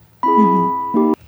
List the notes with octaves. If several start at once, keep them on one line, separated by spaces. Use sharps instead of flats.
C4 E4 G#4 B5
A#3 D#4 G4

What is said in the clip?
Угу.